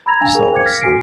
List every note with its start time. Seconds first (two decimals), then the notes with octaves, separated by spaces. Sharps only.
0.06 A#5 B5 E6 G#6 A#6 F7
0.21 D4 F5 G5 G#5 F7
0.35 G#4 A#4 G5 G#5
0.53 C5 F5 D6 G#6 C#7
0.66 F6 A#6 B6
0.81 F#4 A4 G#5 B6 C7 D7